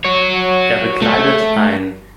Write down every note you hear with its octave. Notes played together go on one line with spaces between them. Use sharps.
F#4 C#5
A3